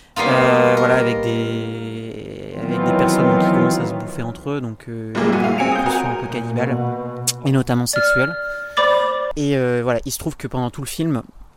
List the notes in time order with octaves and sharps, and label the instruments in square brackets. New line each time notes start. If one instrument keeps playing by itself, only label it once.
[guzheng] G3 A#3 B3 D#4 F4
A#4
[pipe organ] D#3 E3 F#3 B3 C4 F4
[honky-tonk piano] F#1 G3 G#3 A#3 G#4
C2 F#4 D#7
F5
C4 G#5 C#7 D7 F7
D#6 G6
F#4 A#4 G#5
[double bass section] A#2
B2
[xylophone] D5 F6
C5 D5 B5 D6 A6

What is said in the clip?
Euh, voilà, avec des, avec des personnes qui commencent à se bouffer entre eux, donc euh, avec des pulsions un peu cannibales, et notamment sexuelles. Et euh, voilà, il se trouve que pendant tout le film,